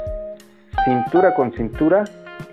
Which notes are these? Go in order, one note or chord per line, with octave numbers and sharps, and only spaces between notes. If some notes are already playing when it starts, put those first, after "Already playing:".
Already playing: D#5
G5
F#5